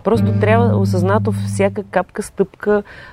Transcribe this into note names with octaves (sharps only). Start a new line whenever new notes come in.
G#2 G3 A3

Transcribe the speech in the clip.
Просто трябва осъзнато всяка капка, стъпка,